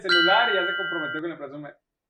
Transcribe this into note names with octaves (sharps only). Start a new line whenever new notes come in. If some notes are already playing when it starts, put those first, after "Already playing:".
F6 G6 B6 F#7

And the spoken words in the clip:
celular y ya se comprometió con la persona.